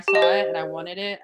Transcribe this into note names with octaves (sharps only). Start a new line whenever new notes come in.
G4
D#5
C5